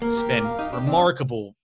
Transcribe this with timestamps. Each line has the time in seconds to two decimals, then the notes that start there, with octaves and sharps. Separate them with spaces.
0.02 A#3 A#4
0.16 G4
0.29 A#4
0.44 F5
0.59 D#4 G4
0.72 D4 G4
0.87 C4 D4